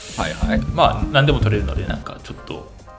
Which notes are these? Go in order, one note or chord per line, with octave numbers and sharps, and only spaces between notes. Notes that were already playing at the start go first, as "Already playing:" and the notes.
E3
A3
C#3
F2
A1
D#4
A1
G#2
C#2
G2
A#3